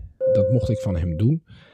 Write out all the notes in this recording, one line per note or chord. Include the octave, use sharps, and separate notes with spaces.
C5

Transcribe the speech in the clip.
dat mocht ik van hem doen.